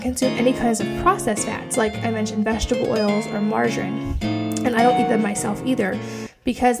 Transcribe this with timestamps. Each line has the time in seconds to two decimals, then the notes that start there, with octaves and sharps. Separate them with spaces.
0.22 D#3 A3 C#4 F4 D#5
0.80 C#3 A3 C#4 F4
1.36 D#2 C#3 F3 C4 F4 C#5
1.74 F5
1.93 A2 F#3 A3
2.50 D#2 C#3 A3 D#4
2.74 C5
2.84 C#5
2.96 D#5
3.07 D#2 D#3 A3 F5
3.64 C#3 A3 C#4 F4
4.21 A2 F3 A3 D#4 F5
4.77 C3 D#3 F#3 A#3 C#4 F#5
5.35 F2 C3 D#3
5.92 A#2 A3 C#4 F4